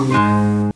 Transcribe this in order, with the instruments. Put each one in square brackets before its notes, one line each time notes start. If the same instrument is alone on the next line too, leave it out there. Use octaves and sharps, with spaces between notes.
[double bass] G#2 [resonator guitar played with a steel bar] G#3 D#4 C5